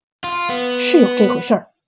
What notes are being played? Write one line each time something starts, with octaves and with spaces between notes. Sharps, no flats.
F4
B3